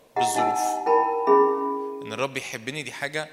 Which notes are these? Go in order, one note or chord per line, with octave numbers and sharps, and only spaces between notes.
E4 G4 D#5 F#5 A#5
D#4 D#5 F#5 G#5 A5 E6
E4 A#4 G5 A5 B5
C#4 E4 G#4 E5 B5